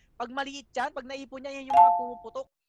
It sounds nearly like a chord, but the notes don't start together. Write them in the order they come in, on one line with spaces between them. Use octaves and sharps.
G#5 F5 A5